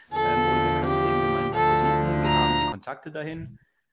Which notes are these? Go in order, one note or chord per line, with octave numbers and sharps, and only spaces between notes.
E2 D3 F3 A4
G4
D2 D3 F3 A4
A#5